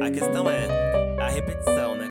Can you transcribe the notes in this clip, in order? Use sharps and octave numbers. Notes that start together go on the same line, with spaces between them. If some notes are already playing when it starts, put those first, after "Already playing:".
Already playing: C#3 D4
B3 C#5
D5
C2
D#5
G3 D5
C#5
E2
B3 D5